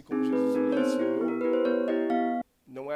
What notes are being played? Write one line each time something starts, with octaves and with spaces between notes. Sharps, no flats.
C4 D#4 G#4
A3 B4
C4 D#4 G#4 A#4
C#5
B3 C5
E4 G4
B3
A#4
E4 G4 B4
C5
B3 C#5
E4 G4 D#5
B3 F5